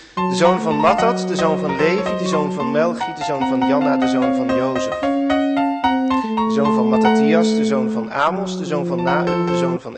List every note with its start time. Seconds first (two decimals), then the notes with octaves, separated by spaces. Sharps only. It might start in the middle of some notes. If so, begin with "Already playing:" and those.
0.17 F#3 A5 C6
0.45 F#5 A#5
0.58 A3
0.71 A5
0.80 A#5
0.87 F5 A5
0.98 F#3 D#5 F#5
1.39 C5 D#5
1.69 A#4
1.79 F#3 A4 C5
1.98 C#5
2.06 C5 D#5
2.20 F#3
2.26 C#6
2.33 A5 C6
2.60 A#3 A5 C6
3.00 F#5 A#5
3.21 F5 A5
3.41 C4 F#5 A#5
3.61 F#5 A#5
3.81 F5 A5
4.02 D#5 F#5
4.22 C#5 F5
4.49 C5 D#5
4.75 C5 D#5
4.92 D#5
5.02 C#4 C#5 F5
5.30 D#5 F#5
5.57 F5 A5
5.84 C4 F#5 A#5
6.10 A5 C6
6.24 A3
6.37 A#5 C#6
6.64 A5 C6
6.93 A5
7.05 F#5 A#5
8.27 F#3
8.66 F3
8.98 A5
9.07 F#5 A#5
9.27 A4 C5
9.47 A4 C5